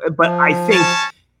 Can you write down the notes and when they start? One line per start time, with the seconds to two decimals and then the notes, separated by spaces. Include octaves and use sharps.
0.22 F3
0.69 C#4 A5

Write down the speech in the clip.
But I think